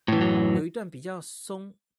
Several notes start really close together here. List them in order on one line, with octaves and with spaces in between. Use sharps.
A2 E3 F#2 F#3